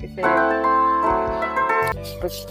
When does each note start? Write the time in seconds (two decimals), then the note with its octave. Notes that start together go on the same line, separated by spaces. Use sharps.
0.23 A3 C4 E4 F#5
0.37 G5
0.50 A5
0.64 C6
1.03 F#3 A3 E4
1.42 E5
1.56 C5
1.69 A4